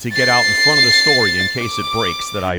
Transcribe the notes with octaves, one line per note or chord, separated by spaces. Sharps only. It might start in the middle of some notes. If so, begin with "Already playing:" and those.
A6 C7
D6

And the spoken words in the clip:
to get out in front of the story in case it breaks that I